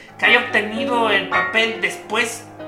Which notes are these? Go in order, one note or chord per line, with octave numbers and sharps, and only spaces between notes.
G5 D#6 A6 A#6
C#4
C#6 F6 A6 A#6 C7 C#7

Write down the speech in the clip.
que haya obtenido el papel después